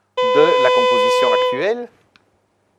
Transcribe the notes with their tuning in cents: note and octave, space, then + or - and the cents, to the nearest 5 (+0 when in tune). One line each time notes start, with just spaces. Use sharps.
B4 +30